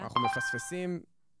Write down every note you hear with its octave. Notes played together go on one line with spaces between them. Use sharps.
C6
G5
G6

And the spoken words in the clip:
אנחנו מפספסים